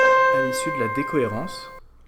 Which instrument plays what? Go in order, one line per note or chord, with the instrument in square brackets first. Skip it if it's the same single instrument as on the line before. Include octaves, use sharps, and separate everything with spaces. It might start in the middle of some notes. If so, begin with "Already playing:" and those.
Already playing: [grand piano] C5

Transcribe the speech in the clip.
à l'issue de la décohérence,